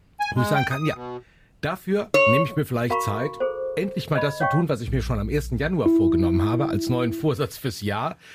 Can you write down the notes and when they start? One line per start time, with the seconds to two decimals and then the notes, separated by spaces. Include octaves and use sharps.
0.20 G#5
0.36 G#3
0.55 G5
0.71 D#6
0.94 B2
2.14 C#5
2.90 F#4 A#4 F5 A#5 B5 C#6
3.40 G#4 A4 C5
4.15 D#5 B5
4.40 C#5 F5 G5 C#6
4.88 A#1
5.86 E4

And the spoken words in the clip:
wo ich sagen kann, ja, Dafür nehme ich mir vielleicht Zeit, endlich mal das zu tun, was ich mir schon am 1. Januar vorgenommen habe, als neuen Vorsatz fürs Jahr,